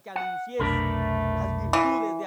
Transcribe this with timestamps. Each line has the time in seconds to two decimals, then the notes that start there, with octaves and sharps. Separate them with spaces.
0.16 F#5
0.60 F1 B1 A3 D4 A#4 B4
1.73 E3